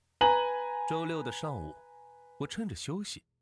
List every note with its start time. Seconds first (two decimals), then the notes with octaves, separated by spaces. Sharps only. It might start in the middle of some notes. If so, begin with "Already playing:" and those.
0.21 B4 G#5 A#5 F#7